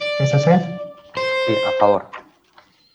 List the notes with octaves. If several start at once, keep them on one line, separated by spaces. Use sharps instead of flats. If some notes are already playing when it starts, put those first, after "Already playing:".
Already playing: D5
C5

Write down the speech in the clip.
PSC. Sí, a favor.